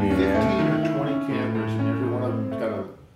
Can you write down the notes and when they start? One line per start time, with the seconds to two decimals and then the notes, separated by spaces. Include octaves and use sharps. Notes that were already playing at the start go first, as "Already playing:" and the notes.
Already playing: D#2
0.10 C#4
0.35 A3
0.59 D#3
0.83 E4
1.07 C#4
1.31 A2
1.55 A2
1.79 C#4
2.03 A2
2.27 C4
2.51 A3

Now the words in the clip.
me, man. 15 or 20 cameras, and every one of them's got a